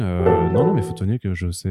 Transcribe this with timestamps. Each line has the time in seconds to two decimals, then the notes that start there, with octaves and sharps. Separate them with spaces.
0.19 G4
0.26 A2 E3 F#4 A4
0.54 B4
0.60 F#4 A4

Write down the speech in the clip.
Euh, non, non, mais photonique, je sais.